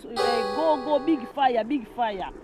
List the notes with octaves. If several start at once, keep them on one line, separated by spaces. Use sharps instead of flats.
G4 G#4 B4 C#5 F#5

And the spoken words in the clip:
Eh, go, go, big fire, big fire.